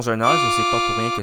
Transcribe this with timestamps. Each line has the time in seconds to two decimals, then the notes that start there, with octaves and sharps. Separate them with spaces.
0.24 F4 D6